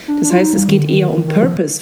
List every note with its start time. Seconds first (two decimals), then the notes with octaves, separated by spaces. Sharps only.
0.08 D4
0.24 D4
0.31 F4
0.38 D#4
0.53 G3
0.68 D#3
0.78 D3
0.87 D#3
1.27 D#3
1.37 F3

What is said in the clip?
Das heißt, es geht eher um Purpose.